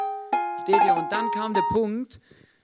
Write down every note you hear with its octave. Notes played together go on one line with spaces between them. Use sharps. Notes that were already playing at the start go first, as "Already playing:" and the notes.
Already playing: G#4 G5
F4 G#5
F4 A5
G#5
G5
G#5
G#4 A#5
G#4 A#5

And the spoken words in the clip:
Versteht ihr? Und dann kam der Punkt,